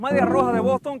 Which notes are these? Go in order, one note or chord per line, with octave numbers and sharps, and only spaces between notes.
G2 F#3 B3
E4
G1 F#4
G2 F#3 B3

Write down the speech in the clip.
Medias Rojas de Boston